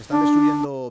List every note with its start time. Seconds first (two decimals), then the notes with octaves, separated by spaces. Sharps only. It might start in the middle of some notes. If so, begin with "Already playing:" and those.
0.12 D4